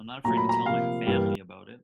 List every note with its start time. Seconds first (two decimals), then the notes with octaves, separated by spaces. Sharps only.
0.24 A#2 F#3 A3 A#5
0.37 B5
0.49 A#5
0.65 C3 F3 A#3 F5
1.07 G2 E3 G3 A#3